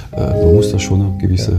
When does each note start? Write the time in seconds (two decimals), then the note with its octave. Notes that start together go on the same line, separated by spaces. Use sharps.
0.13 G3 D#5
0.33 D#4 G#4
0.54 C4 C5
0.75 G3
0.94 G3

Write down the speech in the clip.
man muss da schon eine gewisse ja.